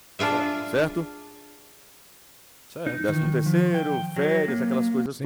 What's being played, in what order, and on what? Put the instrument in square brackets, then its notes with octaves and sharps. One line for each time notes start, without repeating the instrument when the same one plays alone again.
[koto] D4 F4 G#4 E5
[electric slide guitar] D#4
D#3
F3
G5
F#3
A#3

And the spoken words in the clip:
Certo. certo? Certo. Décimo sim. terceiro, férias, aquelas coisas Sim.